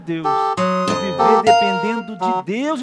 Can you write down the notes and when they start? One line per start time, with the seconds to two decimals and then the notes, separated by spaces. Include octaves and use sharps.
0.24 G4 A4
0.57 F#3 C6 D#6
0.88 F2 D#5
1.19 A#3 G4 A4
1.47 A#4 F5
2.21 F#3